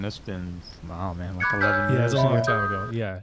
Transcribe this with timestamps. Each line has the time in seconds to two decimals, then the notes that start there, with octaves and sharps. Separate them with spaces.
1.40 B5 D6 F#6 G#6 C#7
1.61 C#5 G#5 E6 F6 G6 B6
2.15 C#5 D#5 E5 B5
2.47 G#4 D#6 G6